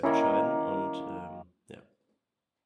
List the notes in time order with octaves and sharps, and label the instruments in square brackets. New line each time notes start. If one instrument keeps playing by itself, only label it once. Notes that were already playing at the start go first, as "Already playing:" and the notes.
[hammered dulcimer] D#3 A#3 [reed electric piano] C#4 E4 A#4